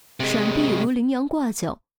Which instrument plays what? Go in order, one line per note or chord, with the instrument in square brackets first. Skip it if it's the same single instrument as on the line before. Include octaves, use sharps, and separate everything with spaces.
[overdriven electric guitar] C3 G#3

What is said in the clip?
闪避如羚羊挂角，